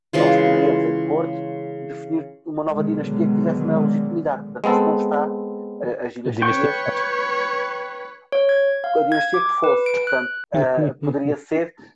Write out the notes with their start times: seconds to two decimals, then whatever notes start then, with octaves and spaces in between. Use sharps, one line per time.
0.13 C#3 E3 G#3 F4
2.73 B2 D3 D#3 F#3 G#3
4.64 G#3 B3 C4 A4
6.42 B4 C#5 G5 C#6
8.32 C#5
8.49 G#6
8.84 F5
9.12 G#6
9.34 D6
9.64 B4
9.86 D7
10.07 F#6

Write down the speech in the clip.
nós poderíamos, em corte, definir uma nova dinastia que tivesse maior legitimidade. Portanto, isso não está. Uh, as dinastias. A dinastia... a dinastia que fosse, portanto, uh, poderia ser